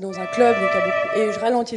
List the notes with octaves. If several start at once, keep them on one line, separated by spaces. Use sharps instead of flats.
D5 E5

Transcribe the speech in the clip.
dans un club, donc il y a beaucoup. Et je ralentis